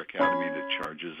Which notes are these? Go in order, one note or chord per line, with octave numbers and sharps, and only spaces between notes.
C#4 B5 G#6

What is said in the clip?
Academy, that charges